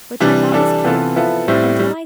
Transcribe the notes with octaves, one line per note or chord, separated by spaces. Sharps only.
C3 E3 G3 D4
E3 G3 D4 A4
C3 E3 B3 F4 A4
F3 B3 E4 A4
A2 G3 C4 E4
G3